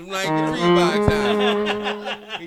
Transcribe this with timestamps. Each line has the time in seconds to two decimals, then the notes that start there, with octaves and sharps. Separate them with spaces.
0.24 D#3
0.58 F3
0.91 G#3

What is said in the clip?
from Nike to Reebok, huh? He